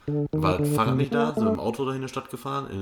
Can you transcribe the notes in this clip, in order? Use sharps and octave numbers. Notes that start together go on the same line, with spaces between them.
D3
D#3
D3
C3
A#3
A3